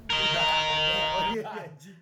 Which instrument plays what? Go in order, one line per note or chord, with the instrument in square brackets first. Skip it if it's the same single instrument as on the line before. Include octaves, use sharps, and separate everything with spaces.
[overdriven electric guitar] A#4 D#5